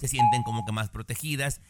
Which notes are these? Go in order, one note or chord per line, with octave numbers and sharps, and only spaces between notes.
G#5